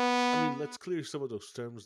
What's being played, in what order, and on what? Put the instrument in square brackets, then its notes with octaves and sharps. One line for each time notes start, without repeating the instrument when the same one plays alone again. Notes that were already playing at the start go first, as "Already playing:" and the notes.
Already playing: [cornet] B3